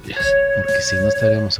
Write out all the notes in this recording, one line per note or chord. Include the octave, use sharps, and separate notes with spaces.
C#5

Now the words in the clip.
Dios. Porque si no estaríamos